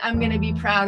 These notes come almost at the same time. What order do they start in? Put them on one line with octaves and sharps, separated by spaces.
E2 F3 E3 A3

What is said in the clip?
I'm going to be proud